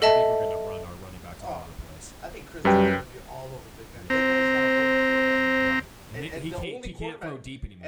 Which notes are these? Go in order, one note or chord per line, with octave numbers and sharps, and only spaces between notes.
A4 D#5 E5 A5
F#2 G3 B4 G5
C4 C5 A#5